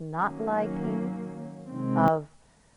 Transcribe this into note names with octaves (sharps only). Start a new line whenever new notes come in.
D#3 F#3 A#3 C#4
C3 D#3 G#3 C4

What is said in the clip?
not liking, of